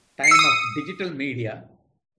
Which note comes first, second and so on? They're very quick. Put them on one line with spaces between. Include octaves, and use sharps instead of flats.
C7 C#7 E6 D#7 D#6